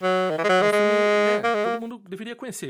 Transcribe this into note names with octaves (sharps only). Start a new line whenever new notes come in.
F#3
D#3
E3
G#3
F#3
G#3
G#3
A#3
G#3
A#3